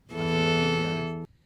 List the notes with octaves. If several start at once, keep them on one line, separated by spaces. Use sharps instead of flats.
E2 E3 A4